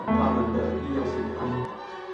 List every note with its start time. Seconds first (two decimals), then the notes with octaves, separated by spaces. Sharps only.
0.07 E2 A3
0.52 E2
0.97 G#3
1.41 B2